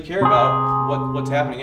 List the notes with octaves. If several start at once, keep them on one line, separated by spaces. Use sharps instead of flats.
C3 G#4